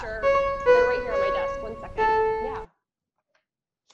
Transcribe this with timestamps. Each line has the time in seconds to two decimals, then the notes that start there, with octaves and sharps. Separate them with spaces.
0.23 C#5
0.67 B4
1.11 C#5
1.99 A4